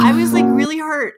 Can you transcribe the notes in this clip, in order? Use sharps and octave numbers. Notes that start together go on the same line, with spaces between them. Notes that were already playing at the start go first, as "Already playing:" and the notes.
Already playing: A#2 A#3
A#3 C#4 F#4